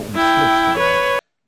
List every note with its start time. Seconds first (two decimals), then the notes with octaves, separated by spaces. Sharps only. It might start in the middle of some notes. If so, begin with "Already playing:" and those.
0.16 E4 G5
0.77 B4 C#5